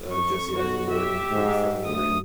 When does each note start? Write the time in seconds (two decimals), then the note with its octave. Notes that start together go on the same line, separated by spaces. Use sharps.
0.11 F2 C#6
0.58 B1 F#4
0.90 G4 E5
1.31 G#2
1.85 D2 D#6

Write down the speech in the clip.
uh, Jesse Eisenberg and Dakota Fanning are in